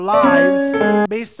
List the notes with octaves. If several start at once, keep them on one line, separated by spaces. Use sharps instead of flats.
D5
C#4 C#5
A4
G#3 G#4